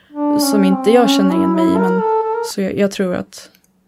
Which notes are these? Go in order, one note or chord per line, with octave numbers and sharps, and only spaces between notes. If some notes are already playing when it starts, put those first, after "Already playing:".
D4
C#4
C4
C#4
E4
E4
A#4
A4
A4
A#4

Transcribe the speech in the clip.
Som inte jag känner igen mig i, men så jag, jag tror att,